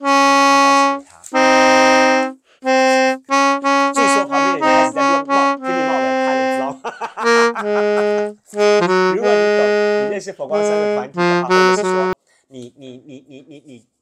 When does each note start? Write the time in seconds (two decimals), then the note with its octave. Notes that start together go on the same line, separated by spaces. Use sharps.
0.03 C#4
1.34 C4 D#4
2.65 C4
3.31 C#4
3.64 C#4
3.96 C#4
4.28 C#4
4.61 C4 D#4
4.95 C#4
5.28 C#4
5.60 C4
7.23 A#3
7.57 G#3
8.55 G#3
8.81 F3
8.87 F#3
9.21 G#3
10.52 G#3
11.17 F3
11.50 F#3
11.77 G#3
11.83 F#3